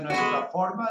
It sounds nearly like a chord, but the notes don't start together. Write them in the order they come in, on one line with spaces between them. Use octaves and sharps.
F#4 B3 G#3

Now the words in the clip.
nuestra forma